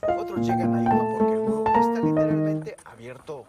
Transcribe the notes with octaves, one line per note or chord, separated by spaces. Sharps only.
D#5
F4 F5
A#2
G5
A#2
G5
A3 A5
A3
A3
A5
A#3 A#5
D#3
D#5
D#3